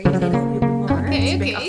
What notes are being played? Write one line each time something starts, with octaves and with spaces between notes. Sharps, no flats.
C#3 F3
F#3
F3
C#3 A#3
C#3 A#3
F#2 C#4
B3
C#4
F#2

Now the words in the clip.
Je hebt hele goede op de markt. Oké, Daar ben ik.